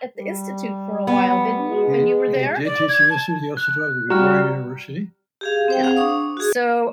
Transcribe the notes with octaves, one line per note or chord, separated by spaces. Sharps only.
G3
B3
G#3
D5
G#6
A5
F#6
G3 F#4 A#5 F6
G4 G#4 F5
C4 C5 G5
G#4 F5 F#5
D4 C#6 D#6
F#4 G#4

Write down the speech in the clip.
at the institute for a while, didn't he? When He- you were there, He did teach at the Institute. He also taught at the Gregorian University. Yeah, so,